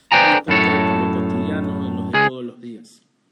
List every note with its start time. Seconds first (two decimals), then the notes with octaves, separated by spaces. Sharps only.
0.12 B4 C5 D5 G5 G#5 A#5
0.48 F#2 A2 A4 C#5
2.14 C#2 G#4